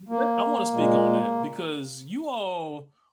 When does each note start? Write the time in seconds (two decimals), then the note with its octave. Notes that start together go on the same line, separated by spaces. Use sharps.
0.09 A#3
0.73 A#2 G#3